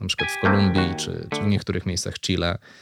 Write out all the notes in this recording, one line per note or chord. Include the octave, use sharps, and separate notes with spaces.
G4 G#5
A3 A#3 C4
D#2 F#4
D3 A3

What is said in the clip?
Na przykład w Kolumbii czy, czy w niektórych miejscach Chile.